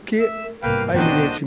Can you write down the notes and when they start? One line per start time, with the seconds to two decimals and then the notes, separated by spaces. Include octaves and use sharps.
0.20 E5 E6
0.63 C2 G#2 B2 A#3 B4 F5 G5
0.94 B2 D#3 A#3 C#4 D4 F#4 C5 D#5